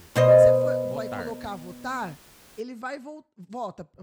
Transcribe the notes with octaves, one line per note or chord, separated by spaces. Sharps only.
B2 C5 D#5